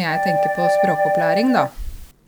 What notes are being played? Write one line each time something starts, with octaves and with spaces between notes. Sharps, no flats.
D5 G5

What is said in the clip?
jeg tenker på språkopplæring, da,